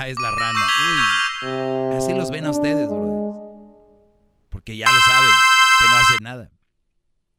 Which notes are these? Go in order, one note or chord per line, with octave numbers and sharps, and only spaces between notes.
D6 D#7
E6 A#6
C#6 E6 G6 C7 D#7
G#6 B6 F7 G7
C#6 E6 F6 G6 G#6 F7
F6 G6 F7
C3
D4
G#3
C6 E6 G6